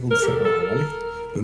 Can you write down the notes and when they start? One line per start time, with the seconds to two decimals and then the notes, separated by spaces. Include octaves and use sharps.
0.11 A#4
0.23 G4
0.27 A4
0.45 A4
0.62 A#4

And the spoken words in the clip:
que un cerrojo, ¿vale? No,